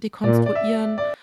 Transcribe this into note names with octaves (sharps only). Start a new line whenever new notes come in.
A#2 D5
D5
E5
D5